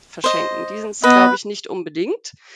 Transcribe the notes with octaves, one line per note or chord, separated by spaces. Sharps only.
C5 D#5
B3 B4 D#5